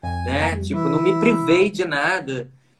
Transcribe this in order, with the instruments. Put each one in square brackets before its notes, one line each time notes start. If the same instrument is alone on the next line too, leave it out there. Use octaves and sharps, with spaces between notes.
[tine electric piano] F2 [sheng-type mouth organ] G#5
[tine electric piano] E3 [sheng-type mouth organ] E4